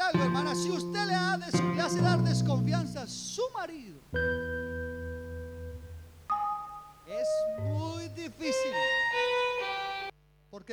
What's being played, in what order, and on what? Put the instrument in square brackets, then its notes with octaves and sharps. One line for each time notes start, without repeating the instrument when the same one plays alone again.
[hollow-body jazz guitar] F3
F3
B1
[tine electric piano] E2 B4 G6
[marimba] G#5 D#6
[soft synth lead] D#5
[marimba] G#2
[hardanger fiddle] C5
A#5
B4
G4